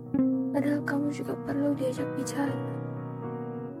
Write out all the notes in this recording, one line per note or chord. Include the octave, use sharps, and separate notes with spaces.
C4 C#4